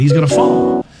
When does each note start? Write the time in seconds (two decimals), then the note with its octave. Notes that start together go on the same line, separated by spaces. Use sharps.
0.10 B4
0.30 F#2 E3 B3 D4 F#4 D5